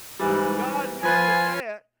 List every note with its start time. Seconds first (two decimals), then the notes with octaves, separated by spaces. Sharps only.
0.19 G#2 E3 G3
1.03 F3 F4 B4 G#5